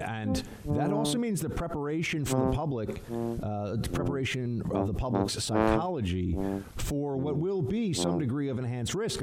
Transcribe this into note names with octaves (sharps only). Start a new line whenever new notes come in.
C4
D3
C3
A#2
F2
G2
G2
A2
G2
F2
F2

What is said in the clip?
And that also means the preparation for the public, uh, the preparation of the public's psychology for what will be some degree of enhanced risk.